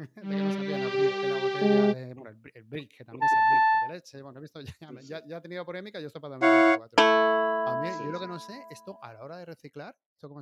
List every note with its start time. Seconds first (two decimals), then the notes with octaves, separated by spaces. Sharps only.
0.20 G3
0.54 G4
1.62 G#3
3.22 A5
6.42 E4 C#5 F5 F#5
6.98 A3 E4